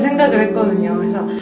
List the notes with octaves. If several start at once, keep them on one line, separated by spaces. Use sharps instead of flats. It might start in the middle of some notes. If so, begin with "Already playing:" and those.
Already playing: F#3 D4 C#5
E4
G4
C#4
A3
A3
E4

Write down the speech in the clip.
생각을 했거든요. 그래서